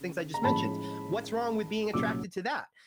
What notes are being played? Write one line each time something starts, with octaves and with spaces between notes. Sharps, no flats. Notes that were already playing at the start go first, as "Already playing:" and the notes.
Already playing: C#3
A#5
A2 F3 G#3 C#4 A5 B5
C2 A#2 F#3 A#3 C#4 D6 E6